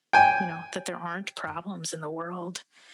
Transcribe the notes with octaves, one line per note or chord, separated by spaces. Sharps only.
G5 G#5